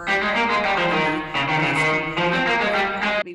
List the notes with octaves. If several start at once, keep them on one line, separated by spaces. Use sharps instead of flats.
G3
G#3
A#3
G#3
G3
F3
D#3
C#3
D#3
C#3
D#3
F3
C4
A#3
G#3
G3
G#3